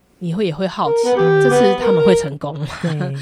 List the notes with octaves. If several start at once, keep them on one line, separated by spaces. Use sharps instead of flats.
A#4
B3
G4
B3
A#4
A#4